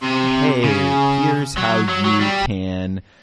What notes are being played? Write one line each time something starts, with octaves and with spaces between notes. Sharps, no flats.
C3
C#3
F#3
F#3
F#3
G3